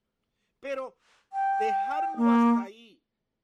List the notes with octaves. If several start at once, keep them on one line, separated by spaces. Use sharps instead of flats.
G5
A#3